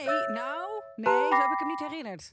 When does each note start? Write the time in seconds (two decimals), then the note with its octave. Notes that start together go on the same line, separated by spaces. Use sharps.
0.06 C#5 E5 E6 A6
1.06 G4 B4 A5 A#5 C6 F#6
1.31 G5 B5 D6 A#6 C7